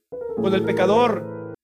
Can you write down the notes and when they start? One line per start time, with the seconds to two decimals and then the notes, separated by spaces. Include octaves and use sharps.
0.12 B4
0.21 A#4
0.29 A4
0.37 A2 E3 G#4
0.50 A4
0.64 A#4
0.78 B4
0.91 C5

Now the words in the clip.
Cuando el pecador